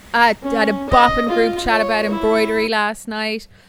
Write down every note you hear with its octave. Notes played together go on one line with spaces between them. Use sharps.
C#4
D#5
F4
C#5
E4